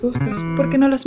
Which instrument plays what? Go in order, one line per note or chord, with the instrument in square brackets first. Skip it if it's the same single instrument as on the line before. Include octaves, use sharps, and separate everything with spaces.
[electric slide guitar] B2
C#3
C4
G#3
E3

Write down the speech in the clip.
gustos porque no los